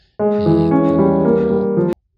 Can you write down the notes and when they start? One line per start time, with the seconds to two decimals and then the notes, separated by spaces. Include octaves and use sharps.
0.19 G#3
0.46 E3
0.71 C#4
0.99 G3
1.25 A#3
1.50 G3
1.77 F3